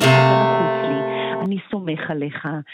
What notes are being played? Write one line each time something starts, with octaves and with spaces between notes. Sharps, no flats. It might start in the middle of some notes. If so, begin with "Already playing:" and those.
C3 F3 A3 A#3